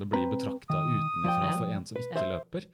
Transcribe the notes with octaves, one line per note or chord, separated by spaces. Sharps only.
C4 B4 A#5
D#3 D#6
F3 D5 G5
B4
C5 E5